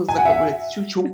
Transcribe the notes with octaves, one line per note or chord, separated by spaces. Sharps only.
G#5
F#5
E5